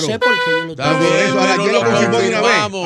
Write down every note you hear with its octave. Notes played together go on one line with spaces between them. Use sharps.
B4
C4
A#2
C#3